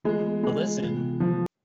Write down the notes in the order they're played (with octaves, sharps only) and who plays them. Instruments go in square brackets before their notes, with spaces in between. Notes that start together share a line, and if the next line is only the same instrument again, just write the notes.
[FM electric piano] E3 B3 F4 [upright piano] G#3
[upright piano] G#3
[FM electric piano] C3 E3 B3 F4
[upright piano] F3